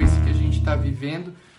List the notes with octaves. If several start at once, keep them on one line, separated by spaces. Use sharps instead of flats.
D#2 A2